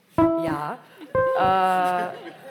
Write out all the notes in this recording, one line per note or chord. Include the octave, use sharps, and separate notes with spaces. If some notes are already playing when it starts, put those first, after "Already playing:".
E4
C5